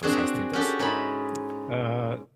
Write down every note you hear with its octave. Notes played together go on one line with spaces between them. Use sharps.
C4 D4 F#4 G#4
C#4 F#4 G4 A4
G#2 C#4 D#4 E4 B5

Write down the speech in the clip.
Was heißt denn das? Äh,